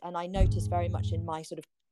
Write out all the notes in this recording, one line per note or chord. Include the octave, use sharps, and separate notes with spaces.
F2 G#2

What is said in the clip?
And I noticed very much in my sort of